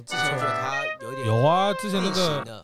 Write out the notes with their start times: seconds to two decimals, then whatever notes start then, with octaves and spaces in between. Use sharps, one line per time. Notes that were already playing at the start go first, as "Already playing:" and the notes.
0.10 G3 B3 D4 F#5
0.41 E5
0.71 D#5
1.02 C5
1.93 G3 A#3 D#4 F#4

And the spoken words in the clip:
之前我觉得他有一点有啊，之前那个